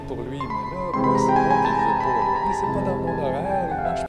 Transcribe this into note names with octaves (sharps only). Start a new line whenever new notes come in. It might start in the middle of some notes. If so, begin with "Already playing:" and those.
Already playing: F#2 C#3 E3 A5
C6
B5
C3 E3 G#3 C4 C6
B5
A#5
G5
G#5
G#5
A5
A#5
B5
B5
A#5
A#5
F2 C3 E3 G#3 A5
G#5
G#5
G5
F#5
F5
E5